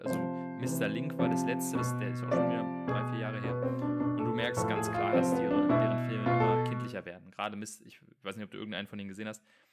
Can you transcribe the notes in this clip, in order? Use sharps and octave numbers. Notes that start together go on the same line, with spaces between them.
C3 F3 C5
C3 E3
C3 F3
B2
C3 F3 D5
B2 G#4
B2 B3
C4
D4
B2 D4
A4
B4
A2 F3 A4
G#4
G#4
F4
C3 F3 C4
B3
D4
B2 E4
B2 F4
A4